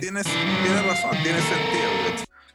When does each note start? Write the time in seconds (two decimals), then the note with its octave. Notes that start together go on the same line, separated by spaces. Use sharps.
0.26 E3 D4
0.46 G2 F#3
0.78 F5
1.12 D#3
1.37 A#3 A4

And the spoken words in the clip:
tiene, tiene razón, tiene sentido, ¿cachai?